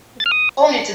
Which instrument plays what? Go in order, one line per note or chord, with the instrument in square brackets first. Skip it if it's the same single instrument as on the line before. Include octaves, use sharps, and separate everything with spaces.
[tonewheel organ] A6
F6
D#6